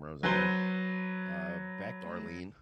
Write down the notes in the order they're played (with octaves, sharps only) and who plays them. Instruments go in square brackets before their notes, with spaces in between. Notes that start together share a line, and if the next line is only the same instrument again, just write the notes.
[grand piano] F#3 B4 C5 G7